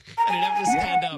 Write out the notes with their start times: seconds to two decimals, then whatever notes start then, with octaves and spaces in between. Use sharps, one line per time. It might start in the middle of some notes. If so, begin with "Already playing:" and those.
0.18 A#5
0.29 G#5
0.42 G#5
0.55 G#5
0.67 F#5